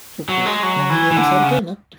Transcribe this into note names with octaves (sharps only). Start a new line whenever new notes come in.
F#3
G#3
F#3
E3
E3
D3
C#3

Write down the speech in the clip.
ちょっとノミネートされたいなって。